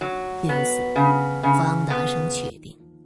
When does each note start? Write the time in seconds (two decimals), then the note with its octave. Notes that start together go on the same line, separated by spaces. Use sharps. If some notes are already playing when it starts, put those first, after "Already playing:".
0.01 F#3
0.49 B3
0.96 C#3
1.43 C#3
1.90 B3